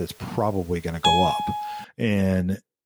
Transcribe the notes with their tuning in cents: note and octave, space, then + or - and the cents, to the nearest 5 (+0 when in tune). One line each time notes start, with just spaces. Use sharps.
G#5 +15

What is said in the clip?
It's probably going to go up. And